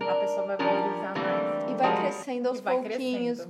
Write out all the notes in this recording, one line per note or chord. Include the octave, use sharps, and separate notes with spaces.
D4 A#4
F3 G3 C#4 D4 A#4
D3 E3 G3 A3 A#3 C4
F3 G3 G#3 F#4 G#4 A#4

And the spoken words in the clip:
A pessoa vai valorizar mais. E vai crescendo aos vai pouquinhos, crescendo.